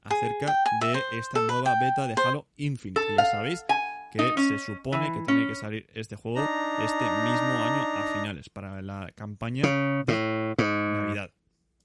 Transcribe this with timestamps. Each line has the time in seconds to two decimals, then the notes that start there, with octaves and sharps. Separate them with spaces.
0.10 G#4
0.47 G5
0.66 G#5
0.81 E5
0.94 C5
1.35 A4
1.49 B4
1.66 G5
2.17 C5
2.96 A4
3.18 F5
3.69 G#5
4.19 D#4
4.37 C#4
4.93 E3
5.28 C#4
6.35 D4 D#4 A#5
9.63 C#3
10.08 A2
10.58 G#2